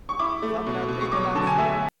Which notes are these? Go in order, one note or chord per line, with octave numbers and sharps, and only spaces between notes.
C#6
E4 D6
A3
B2
B2
C#6
F#3 D6
C#6
D3 A5
G#5
A3 E5